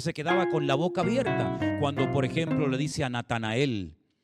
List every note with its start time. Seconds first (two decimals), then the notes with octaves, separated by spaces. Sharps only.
0.29 F4 G#5
1.02 B1 A#3
1.26 B1 C#3 E4 F#4
1.60 G2 D#4
1.96 B1 C3 F4 C6
2.47 D#3 C4